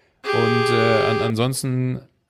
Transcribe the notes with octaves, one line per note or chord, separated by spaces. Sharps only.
G4 G#4